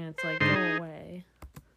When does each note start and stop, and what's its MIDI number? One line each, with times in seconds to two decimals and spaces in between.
0.18 0.38 72
0.41 0.55 44
0.41 0.55 50
0.41 0.55 63
0.41 0.55 72
0.41 0.55 84
0.56 0.78 63
0.56 0.78 68